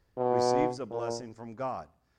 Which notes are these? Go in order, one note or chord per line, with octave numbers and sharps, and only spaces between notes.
B2
A#2